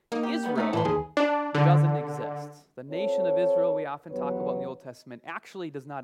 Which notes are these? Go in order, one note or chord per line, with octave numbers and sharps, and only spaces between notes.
A#3 D#4
G4
G3 B3
A3 C#4 D#4 F#4
A2 E3 A4 B4 C6
D#2 G#4
D4
D3
C4 F4 A4 C#5
E2 G2 F#3 B3 B4 C#5